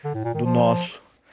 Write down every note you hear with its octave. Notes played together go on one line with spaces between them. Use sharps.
D3
A2
A#2
D#3
F3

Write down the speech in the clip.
do nosso